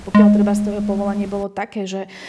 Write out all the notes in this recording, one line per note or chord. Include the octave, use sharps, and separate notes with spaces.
G#3